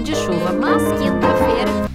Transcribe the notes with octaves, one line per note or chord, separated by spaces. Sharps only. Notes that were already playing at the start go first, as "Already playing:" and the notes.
Already playing: G#2
G#3 A#4 D5
F3
C5
D4
G#2 A#4 D5
G#3
F3
F2 C5 D#5
F2
G#3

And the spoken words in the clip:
de chuva. Mas quinta-feira,